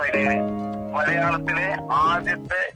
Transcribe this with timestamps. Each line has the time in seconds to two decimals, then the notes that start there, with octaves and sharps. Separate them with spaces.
0.09 D#5
0.13 G#2 G#3 D#4 C#5
0.26 F5
0.37 D#5
1.07 D#3 C#4
1.47 A#5
1.56 G#5
1.68 A#5
1.79 F5
1.90 G#5
2.03 C#3 G#3 D#4
2.26 D#5